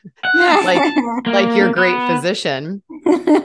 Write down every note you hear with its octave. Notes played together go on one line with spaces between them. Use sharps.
F#5
A5
A#3
B3